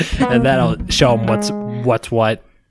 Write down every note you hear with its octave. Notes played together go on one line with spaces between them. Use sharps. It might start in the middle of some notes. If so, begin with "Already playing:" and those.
G#3
B3
A#3
G#3
F#3
E3
A#3
F#3
G#3
A#3
G#3
F#3
G#3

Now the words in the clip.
and that'll show them what's what's what